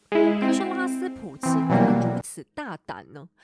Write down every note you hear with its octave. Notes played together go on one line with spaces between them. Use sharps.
G#3 E4
C4
E3 C4
B2 E3 F#3 G3 A#3